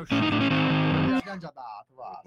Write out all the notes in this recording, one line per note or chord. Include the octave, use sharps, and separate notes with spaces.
A2 C#4
D#4
A2 D4
C#4
D#3 C4
D#3
F#2